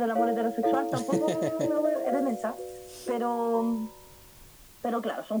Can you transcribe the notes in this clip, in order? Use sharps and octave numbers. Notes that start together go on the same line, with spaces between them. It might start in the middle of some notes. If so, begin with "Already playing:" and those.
E4 A4 C#5 F5
E4 A4 C#5 F5
E4 A4 C#5
E4 A4 C#5 D5
D#5
E5
F#5
F#4 B4 D5 F5
F#4 B4 D5
F#4 B4 D5
A5
A#5
F#4 B4 D5 B5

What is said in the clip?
el amor heterosexual, tampoco me voy a esa. Pero, pero claro, son